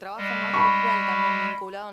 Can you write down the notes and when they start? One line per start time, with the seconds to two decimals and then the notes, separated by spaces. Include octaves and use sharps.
0.17 G3 G#3
0.53 B5 C#6